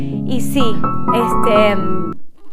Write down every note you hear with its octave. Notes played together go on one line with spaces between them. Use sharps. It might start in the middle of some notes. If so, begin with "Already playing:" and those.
Already playing: E2 C#3 E4
G#3
C#4
E2 C#6 E6
B2 C#6 E6
F#3 B5 D#6
A5 C#6
A3 A5 C#6
C#6 E6
G#2 C#6 E6
E3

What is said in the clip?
y sí, este,